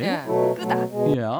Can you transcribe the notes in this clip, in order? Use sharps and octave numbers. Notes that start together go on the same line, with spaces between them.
D4
B2 F#3 A3 E4
F4
B2 F#3 A3
B2 G#3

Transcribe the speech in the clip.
예, 끄다. Yeah.